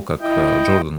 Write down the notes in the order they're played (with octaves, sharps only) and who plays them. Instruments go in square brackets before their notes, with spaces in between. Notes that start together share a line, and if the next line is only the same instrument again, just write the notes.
[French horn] E4 [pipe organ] D#5 G5